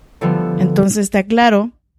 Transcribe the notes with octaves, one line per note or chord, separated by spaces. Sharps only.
D3 F3 G3 A3 B3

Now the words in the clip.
Entonces te aclaro